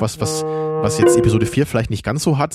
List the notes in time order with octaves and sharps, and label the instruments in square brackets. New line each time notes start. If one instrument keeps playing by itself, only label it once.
[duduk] D#3
[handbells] F4 B4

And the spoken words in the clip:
was, was, was jetzt Episode 4 vielleicht nicht ganz so hat.